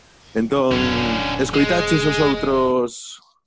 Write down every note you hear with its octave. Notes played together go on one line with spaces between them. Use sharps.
D#1 F#2 D3 C#4
G#3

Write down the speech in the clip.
Entón, escoitaches os outros